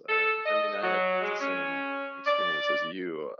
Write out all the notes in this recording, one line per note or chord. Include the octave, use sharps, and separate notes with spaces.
A4
D#5
F#3
G#3
C#4
D5